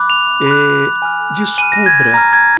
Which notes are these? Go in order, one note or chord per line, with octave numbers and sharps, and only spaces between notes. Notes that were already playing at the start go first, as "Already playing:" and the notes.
Already playing: B5 D6 F#6
F7
B5 D6 F#6
G#5 B5 F6
G#5 B5 F6 D#7
A#6
G#6
G#6
A#5 F6 A#6
G#6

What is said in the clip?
é descubra